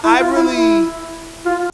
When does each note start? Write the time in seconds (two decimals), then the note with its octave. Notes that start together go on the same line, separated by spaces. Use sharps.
0.04 E4
0.20 F4
0.36 E4
0.51 E4
1.46 F4